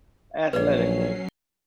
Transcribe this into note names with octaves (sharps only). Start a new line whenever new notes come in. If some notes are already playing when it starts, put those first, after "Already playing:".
A#1 F#3 C#4 B4 C#5 D5 C7